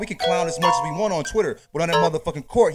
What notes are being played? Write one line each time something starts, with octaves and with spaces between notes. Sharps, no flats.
B4 E5 F#5
F5 A#5 B5 C#6 A6
G6
A4 D5 A#5 C6 E6 G#6